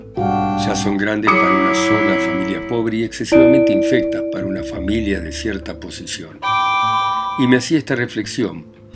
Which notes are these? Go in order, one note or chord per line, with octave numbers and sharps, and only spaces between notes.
B1 G#2 G3 D4 F#4 F5 G5
F#3 E4 D6 D#6 C#7
E4 D5 D7
G5 B5 D6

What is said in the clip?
Ya son grandes para una sola familia pobre y excesivamente infectas para una familia de cierta posición. Y me hacía esta reflexión,